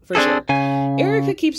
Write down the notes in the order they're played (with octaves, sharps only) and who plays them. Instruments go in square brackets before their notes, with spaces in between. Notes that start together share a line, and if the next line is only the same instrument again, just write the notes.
[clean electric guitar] C4 D4 E4 G#4 A4
C#3 G#5